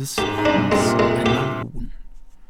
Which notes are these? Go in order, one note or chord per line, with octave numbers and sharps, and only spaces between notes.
G#2 G4
G#2
D4
G2
G#2
C3 G#3
A#2
G#3
G4